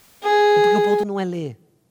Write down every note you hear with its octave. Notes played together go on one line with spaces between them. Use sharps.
G#4